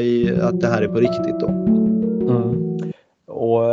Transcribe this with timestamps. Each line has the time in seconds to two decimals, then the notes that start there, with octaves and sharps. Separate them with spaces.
0.23 F#3
0.36 F3
0.63 D5
0.88 F4
1.05 E5
1.19 E4
1.48 F#3
1.67 A3
1.86 A3
2.02 A#4
2.21 F#4
2.53 E3